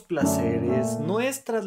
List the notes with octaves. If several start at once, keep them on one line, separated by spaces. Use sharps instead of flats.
F#2 D3 A3 D4
A#2 A3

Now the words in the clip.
placeres, nuestras